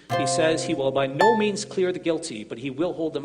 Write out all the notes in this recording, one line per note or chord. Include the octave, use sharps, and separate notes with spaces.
C3 F4 C5
A5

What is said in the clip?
he says, He will by no means clear the guilty, but he will hold them